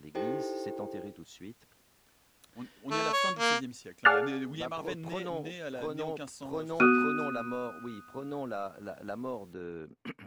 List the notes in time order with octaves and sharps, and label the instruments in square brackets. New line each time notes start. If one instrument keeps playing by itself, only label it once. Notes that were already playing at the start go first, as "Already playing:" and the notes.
[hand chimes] D#4 E4 G4 A4 C5 G5
[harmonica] A3
C#5
A#3
[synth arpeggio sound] G#4 D5 F5 F#5 A5 F6
[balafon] B3 F#4 [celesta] D#6 F#6 D#7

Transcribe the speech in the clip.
l'Église, c'est enterré tout de suite. On, est à la fin du XVIe siècle. Hein. L'année William bah, Harvey prenons, né, à la prenons, prenons, prenons, la mort. Oui, prenons la, la, la mort de